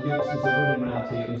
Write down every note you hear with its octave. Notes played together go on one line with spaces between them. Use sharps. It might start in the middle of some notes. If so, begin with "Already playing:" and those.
Already playing: D5
F#5
C5
F#5
D5 G5
E5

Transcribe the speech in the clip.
the youngsters are running around here and